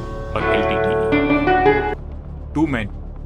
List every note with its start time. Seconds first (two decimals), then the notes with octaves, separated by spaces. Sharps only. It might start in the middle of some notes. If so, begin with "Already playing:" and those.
Already playing: A2 F#3
0.40 A2 F#3 A3
1.12 D4
1.30 D4
1.47 F#4
1.66 G#4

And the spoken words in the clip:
or LTTE. Two men,